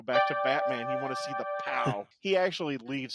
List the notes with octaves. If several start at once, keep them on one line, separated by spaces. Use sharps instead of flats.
D5 G5 D6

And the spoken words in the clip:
back to Batman. You want to see the pow. he actually leaves